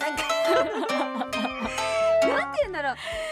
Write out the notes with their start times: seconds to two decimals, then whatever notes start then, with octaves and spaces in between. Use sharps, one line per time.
0.01 D4 F#5
0.18 D#5
0.30 E5
0.45 D4
0.89 C4 D5
1.33 C4 D#5
1.78 A4 E5
2.22 C#4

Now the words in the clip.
なんかなんて言うんだろう。